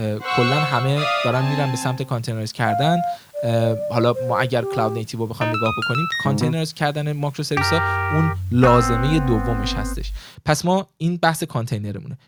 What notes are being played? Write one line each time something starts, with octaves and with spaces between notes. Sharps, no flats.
C5 F#5 C#6 E6
D5 E5 F5 D#6
C4 G#5 A5
F5
D5
C5
G4
D#4
E6
D#6
F6
E6
A#6
G#2
B2
F#2 G4 A#4
G1 B3 C4 E6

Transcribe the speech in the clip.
کلا همه دارن میرن به سمت containerize کردن. حالا ما اگر cloud native رو بخوایم نگاه بکنیم containerize کردن microservice ها اون لازمه دومش هستش. پس ما این بحث کانتینرمونه.